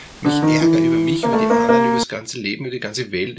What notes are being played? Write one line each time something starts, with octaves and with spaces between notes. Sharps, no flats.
D3
D#3
E3
A#3
A3
A#3
A#3